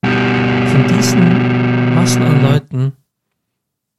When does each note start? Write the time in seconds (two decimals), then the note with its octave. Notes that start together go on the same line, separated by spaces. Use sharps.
0.04 B2 G3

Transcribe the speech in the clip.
Von diesen Massen an Leuten